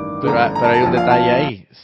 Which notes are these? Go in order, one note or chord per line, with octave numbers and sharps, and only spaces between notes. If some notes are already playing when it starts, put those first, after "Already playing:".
Already playing: A1 G2 D#3 D6
A1 G2 D3 A#5
A#5
A5
A5
A#1 A#2 F3
F5
A5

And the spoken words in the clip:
Pero, pero hay un detalle ahí.